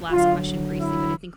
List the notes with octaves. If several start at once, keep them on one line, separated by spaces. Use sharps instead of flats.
D3 F#3 F4
E4